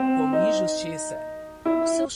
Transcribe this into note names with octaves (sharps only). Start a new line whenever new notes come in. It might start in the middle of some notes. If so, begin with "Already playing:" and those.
Already playing: C4
D#4
E4